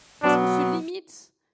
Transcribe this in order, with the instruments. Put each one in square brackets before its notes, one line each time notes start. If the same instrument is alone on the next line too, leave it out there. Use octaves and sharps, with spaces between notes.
[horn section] B2 F#3 B3 D4